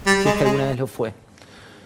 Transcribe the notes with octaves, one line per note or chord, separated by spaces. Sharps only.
G3
G#3
G#3